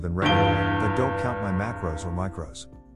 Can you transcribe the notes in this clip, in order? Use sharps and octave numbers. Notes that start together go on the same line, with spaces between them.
E2 G2 F4 D7 G7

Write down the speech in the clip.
than regularly, but don't count my macros or micros.